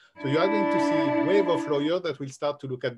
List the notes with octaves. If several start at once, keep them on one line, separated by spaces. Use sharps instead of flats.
D4 E4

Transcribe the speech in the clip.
So you are going to see wave of lawyers that will start to look at